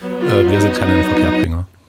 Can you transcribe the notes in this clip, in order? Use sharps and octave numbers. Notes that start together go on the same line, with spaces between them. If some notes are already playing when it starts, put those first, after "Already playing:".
Already playing: F#3 B3
F4
D#4
D#4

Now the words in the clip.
Äh, wir sind keine Verkehrbringer.